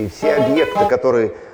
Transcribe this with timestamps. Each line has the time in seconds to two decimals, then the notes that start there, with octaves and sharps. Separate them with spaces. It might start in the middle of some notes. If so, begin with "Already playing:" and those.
0.22 G#3
0.37 G#3
0.56 B4
0.75 G3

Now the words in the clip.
И все объекты, которые